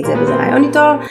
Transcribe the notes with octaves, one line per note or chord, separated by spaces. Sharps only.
A#2 G3 A#3 A#4
B3 B4
C4 C5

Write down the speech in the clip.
את זה באיזה ראיון איתו,